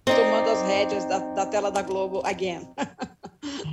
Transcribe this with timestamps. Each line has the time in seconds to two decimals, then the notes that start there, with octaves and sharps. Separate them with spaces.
0.07 C4 D#4 D5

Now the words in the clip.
tomando as rédeas da, da tela da Globo again.